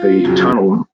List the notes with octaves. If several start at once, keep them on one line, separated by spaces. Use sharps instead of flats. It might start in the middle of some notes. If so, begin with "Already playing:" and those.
Already playing: F4
F2 C#3 F#3